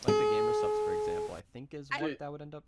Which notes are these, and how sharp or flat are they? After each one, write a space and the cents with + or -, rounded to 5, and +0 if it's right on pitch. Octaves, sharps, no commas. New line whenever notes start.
G#4 +35